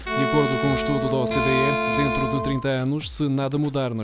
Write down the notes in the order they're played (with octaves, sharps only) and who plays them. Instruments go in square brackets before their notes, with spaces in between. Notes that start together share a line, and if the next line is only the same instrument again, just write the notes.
[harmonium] A3 [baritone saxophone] F#4 [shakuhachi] C#6
[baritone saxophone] F4 [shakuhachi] C6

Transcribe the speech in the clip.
De acordo com um estudo da OCDE, dentro de 30 anos, se nada mudar na